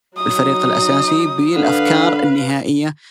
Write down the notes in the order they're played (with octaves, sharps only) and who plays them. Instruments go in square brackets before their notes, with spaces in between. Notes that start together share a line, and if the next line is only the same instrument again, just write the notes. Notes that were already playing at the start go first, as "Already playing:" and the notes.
[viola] F#3 D#4 [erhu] D#6
[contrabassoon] D3 [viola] B4 F5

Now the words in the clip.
بالفريق الأساسي بالأفكار النهائية